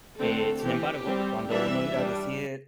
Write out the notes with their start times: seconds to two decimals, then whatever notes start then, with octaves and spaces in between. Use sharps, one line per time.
0.18 D3 A3 C4 A4
0.62 E3 C4 G4
1.06 G3 C4
1.50 E3 G3 D4 E5
1.94 G3 D4